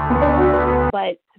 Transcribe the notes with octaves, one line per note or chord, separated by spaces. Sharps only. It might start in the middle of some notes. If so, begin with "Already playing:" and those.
Already playing: D2 D3 A3
B3
D4
F#4
D2 D3 B3 B4
B4